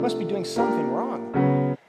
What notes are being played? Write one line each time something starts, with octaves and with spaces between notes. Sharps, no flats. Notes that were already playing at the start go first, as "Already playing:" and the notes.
Already playing: C3 F3 A3 D4 F4
F3 A#3 D4 G4 A#4
C#3 F#3 B3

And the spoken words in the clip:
must be doing something wrong.